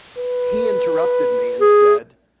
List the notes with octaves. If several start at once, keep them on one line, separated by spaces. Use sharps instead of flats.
B4
G#4